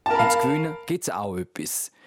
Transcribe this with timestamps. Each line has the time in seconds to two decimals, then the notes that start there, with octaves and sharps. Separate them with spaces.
0.06 A5
0.10 A#4
0.15 B5
0.19 F5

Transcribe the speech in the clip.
Und zu gewinnen gibt es auch etwas.